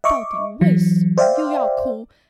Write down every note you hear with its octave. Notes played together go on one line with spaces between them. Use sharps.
D#5 E5 C#6 D6
E3 F#3
C5 D5 E5 F5 G5